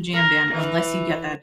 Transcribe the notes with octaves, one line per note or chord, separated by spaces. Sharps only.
A#4
E3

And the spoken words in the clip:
Jam Band unless you get that